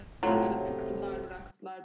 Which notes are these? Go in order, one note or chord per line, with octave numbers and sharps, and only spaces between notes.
A2 C3 F#3 A3 C#4 F4